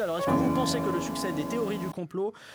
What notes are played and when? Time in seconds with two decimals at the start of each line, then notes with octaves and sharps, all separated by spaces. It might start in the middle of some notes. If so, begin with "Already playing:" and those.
0.19 C#5
0.26 F#1 E2 C#3 E3 D5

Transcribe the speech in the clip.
Alors, est-ce que vous pensez que le succès des théories du complot,